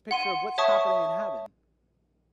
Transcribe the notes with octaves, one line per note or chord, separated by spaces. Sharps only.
F#5 C6 D#7
C#5 E5 A5 C#6 D#6